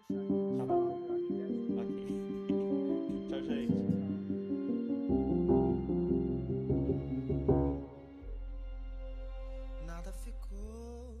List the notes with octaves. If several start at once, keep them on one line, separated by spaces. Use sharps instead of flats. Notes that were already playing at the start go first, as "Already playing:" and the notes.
G3
G3
C3
F4
F4
F4
G3
A#3
G3
G3
G3
G3
G3
C#4
E4
G3
E4
A#3
G2
G2
G3
G3
C#4
A#3
C#4
C2
F3
C2
C2
F3
C2
C3
C2
C#2
C#2
C3
C#2
C#2